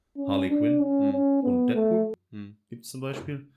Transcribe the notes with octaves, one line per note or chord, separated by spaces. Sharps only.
C#4
D4
C#4
C#4
B3
A3